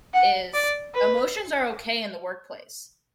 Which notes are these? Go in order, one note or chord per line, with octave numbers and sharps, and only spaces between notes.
F#5
D5
B4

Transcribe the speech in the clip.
is emotions are okay in the workplace.